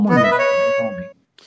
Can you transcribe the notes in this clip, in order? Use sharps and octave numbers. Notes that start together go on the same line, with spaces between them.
B3
D#5
E5
B4
C#5